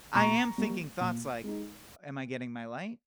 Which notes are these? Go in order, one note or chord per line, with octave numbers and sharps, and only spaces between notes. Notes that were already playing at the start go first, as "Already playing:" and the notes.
A#2 A#5 C#6
G3 A#3
A#2
G#3 D#4